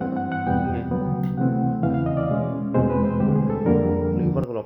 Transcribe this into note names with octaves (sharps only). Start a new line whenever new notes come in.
G2 E3 G3 C4 F#5
F#5
F#5
E2 B2 G3 B3 G5
D2 C#3 F#3 B3
C3 E3 A3 C4 F#5
E2 C#3 E3 F5
F5
D#5
D5
B2 G#3 C#4
E2 B2 G#3 C4 C5
B4
C5
D2 D3 G3 G4
G#4
A4
F2 D3 G3 A#3 A#4
D#2 D3 F3